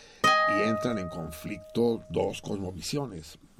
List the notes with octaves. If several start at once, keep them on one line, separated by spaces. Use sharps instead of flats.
D#5 G#5